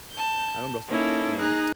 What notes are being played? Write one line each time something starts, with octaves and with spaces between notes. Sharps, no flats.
A5 G6
A#3 C#4 D#4 E4 A4
D#4 G#4 A#5 F#6